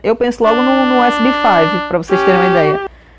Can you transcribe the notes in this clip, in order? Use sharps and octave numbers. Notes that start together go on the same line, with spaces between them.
D4
C#4 G4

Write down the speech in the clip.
Eu penso logo no, no SB5, para vocês terem uma ideia.